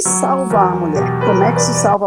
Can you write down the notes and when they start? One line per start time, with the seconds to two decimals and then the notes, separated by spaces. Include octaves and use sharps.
0.05 F#3
0.50 E2 A#4
0.95 B2 G4
1.21 B4
1.26 A#4
1.41 E2
1.56 B4 D5
1.75 D5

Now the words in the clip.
salva a mulher. Como é que se salva